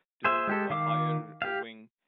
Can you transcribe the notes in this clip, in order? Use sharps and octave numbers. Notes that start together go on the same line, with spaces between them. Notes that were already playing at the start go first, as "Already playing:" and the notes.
G#4 C5 E5
G#3 G4 A4
D#3 F5 D6
G4 F5